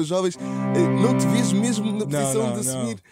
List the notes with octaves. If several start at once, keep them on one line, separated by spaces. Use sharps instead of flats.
C3 G3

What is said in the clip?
os jovens. Eh, Não te vês mesmo na Não, posição não, de assumir?